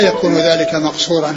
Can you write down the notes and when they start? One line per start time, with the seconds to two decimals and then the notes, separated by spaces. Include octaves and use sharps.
0.03 A4
0.14 B4
0.25 D4
0.36 E5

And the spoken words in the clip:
يكون ذلك مقصورا